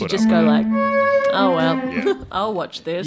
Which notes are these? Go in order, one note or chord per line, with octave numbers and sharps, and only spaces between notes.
A3
C#5
C4